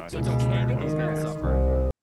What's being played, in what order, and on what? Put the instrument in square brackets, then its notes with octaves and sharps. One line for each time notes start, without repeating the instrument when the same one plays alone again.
[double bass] C#2 B2
D#3
C2